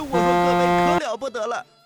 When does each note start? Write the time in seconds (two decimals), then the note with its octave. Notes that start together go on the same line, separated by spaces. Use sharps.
0.14 F3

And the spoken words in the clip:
我说各位可了不得了，